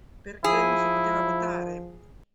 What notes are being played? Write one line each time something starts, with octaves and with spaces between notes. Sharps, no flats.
F3 E4 G#4